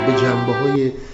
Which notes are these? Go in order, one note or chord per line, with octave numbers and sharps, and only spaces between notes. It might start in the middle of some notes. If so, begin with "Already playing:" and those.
Already playing: F#3 C4 E4
G4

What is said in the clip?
به جنبه های